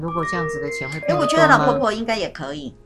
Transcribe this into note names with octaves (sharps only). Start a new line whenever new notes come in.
D6
A#6
A#4
C7
D5
D#6
D#5
C#4
C#5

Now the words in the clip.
如果这样子的钱会骗人。哎，我觉得老婆婆应该也可以。